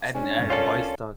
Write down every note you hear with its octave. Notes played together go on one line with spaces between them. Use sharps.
G#2 C#4 D4 G#5
C2 F4 A4 A#4 C#5 D5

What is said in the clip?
Харин аа, гоё л доо.